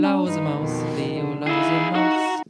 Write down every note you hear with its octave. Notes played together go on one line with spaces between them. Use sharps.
G2 D#4 B4
F2 B2 D#3
D3
D#4 E4 G#4 E5 F5 B5
D#4 F#4 A#5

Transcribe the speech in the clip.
Lausemaus, Leo Lausemaus.